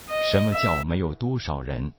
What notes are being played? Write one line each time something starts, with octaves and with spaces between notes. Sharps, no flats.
D#5
E5